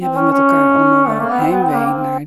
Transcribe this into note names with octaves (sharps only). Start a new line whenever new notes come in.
C4
C#4
C#4
A3
A#3
B3
C4
B3
C4
A#3
C4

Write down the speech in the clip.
hebben we met elkaar allemaal wel heimwee naar